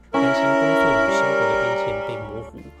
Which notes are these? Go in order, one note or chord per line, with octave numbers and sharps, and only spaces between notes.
C#4 E4 A#4
G3